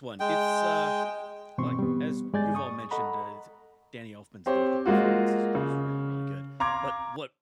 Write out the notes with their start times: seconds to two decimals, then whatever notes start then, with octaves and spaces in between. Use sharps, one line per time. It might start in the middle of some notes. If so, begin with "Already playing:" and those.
0.20 G#3 G5
1.58 G2 B2 E3 C4 C6 C#6
1.79 G3 B3
2.33 G2 G#3 D5 G#5 G6 A6
2.55 C#6 D#6
2.91 A4 D#5 F#5 A#5 B5
4.46 C4 G4 C5 C#5
4.86 G#3 A#3 F4 F#4
5.55 C#3
6.60 F5 A#5 C6 D6 G#6